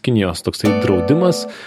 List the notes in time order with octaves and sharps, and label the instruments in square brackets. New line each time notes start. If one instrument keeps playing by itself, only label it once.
[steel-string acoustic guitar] A3 B3 A4 D5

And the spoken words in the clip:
Kinijos toksai draudimas.